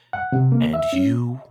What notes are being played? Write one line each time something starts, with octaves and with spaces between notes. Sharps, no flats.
F#5
C3
A#3
E5
C#4